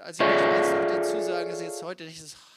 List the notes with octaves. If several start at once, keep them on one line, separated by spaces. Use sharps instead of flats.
F4 G#4 A4 C#5 D5 E5